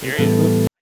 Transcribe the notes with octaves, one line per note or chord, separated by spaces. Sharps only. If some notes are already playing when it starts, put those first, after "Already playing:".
A2 E3 G3 B3 A4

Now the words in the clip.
Boop, hear you. boop, boop.